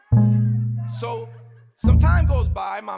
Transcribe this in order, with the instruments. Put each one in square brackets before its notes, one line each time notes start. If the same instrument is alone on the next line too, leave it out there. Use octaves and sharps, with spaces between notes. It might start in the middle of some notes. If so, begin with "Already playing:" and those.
[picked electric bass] A#2 G#3
A1 D#2 A3